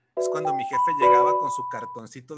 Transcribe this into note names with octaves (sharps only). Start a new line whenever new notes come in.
F#4 B4 D5 E5
G5
B5
F#4 B4 D5 B5